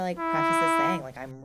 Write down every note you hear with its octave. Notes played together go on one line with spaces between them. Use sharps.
E4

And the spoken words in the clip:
like preface this saying like I'm